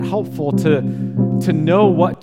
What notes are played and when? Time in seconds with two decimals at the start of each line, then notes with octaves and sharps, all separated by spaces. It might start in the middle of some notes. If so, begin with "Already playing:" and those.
Already playing: B2 G3 C4 F4
0.52 B2 G3 C4 F4
1.17 B2 G3 C4 F4
1.82 B2 G3 C4 F4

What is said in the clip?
helpful to, to know what